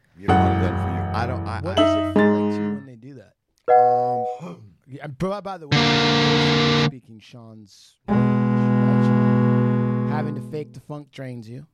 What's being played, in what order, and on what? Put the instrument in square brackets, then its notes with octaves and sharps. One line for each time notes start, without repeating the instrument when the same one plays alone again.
[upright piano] E1 A1 F#5 [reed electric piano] F#2
[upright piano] D#4 E5 F#7
[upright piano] G#2 A6 [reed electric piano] G#3
[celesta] B4 D#5 F#5
[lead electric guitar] D3 A#3
[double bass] B2 G#3